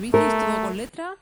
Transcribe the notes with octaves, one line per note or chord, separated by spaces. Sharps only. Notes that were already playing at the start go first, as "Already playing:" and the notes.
A3 A#4